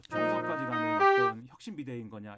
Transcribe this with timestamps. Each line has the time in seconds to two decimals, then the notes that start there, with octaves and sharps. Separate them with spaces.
0.12 A#2 F3 D#4
0.42 D#4
0.71 D#4
1.00 G4